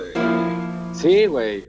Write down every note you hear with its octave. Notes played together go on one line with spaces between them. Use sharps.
F3 A#3 E4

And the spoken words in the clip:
Eh, eh, Sí, güey.